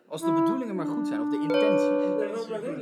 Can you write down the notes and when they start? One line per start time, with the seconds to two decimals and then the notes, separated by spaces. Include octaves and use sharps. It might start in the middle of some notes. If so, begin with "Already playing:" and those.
0.21 E4
0.69 D4
1.50 B4 C#5